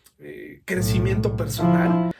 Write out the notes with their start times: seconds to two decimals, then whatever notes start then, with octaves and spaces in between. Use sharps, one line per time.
0.74 B1 A2
1.59 F3 E4